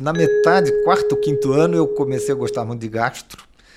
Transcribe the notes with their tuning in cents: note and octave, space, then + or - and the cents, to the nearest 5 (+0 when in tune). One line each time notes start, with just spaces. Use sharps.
G#4 +10